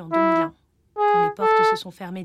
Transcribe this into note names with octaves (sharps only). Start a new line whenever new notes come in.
E4
G#4
A4